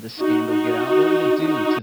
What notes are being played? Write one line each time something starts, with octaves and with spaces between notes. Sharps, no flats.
D#4 F#4
D#4 F#4
D#4 F#4